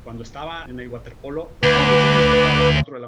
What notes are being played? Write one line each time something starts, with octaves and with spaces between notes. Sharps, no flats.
D2 B4 D6